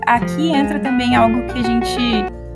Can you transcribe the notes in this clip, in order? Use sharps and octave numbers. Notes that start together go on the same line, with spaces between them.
F3
G#3
B3
F4
F#4
F#4
F#4
G#4
F#4